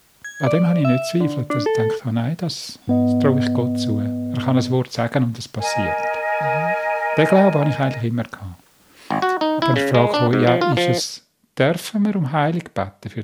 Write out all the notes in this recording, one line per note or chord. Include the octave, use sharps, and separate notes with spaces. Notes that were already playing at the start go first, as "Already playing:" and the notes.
G#6
D5
E5
D3
D4
A4
G#2 B3 D#5
A#4 D#5 G#5
G#1
F#4
D#4
E4
C#3
G#3
D4
G#2
F3
F4
F3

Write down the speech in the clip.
an dem habe ich nicht zweifelt, dass ich dachte, oh nein, das, das traue ich Gott zu. Er kann ein Wort sagen und es passiert. Mhm. Den Glauben habe ich eigentlich immer gehabt. Und dann ist die Frage gekommen, ja, ist es, dürfen wir um Heilung beten für